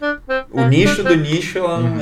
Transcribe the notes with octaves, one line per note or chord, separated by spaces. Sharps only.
D4
C4
A#3
D4
C4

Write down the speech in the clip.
o nicho do nicho Uhum.